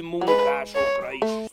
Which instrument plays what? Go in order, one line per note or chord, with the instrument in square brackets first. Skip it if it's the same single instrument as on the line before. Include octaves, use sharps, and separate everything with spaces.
[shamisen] F#3
[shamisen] G#3 [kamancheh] B4
[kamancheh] C#5
[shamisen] A3